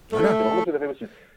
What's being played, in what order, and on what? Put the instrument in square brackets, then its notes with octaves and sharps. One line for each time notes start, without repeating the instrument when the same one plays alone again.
[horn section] A3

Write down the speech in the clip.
C'est vraiment tout à fait possible.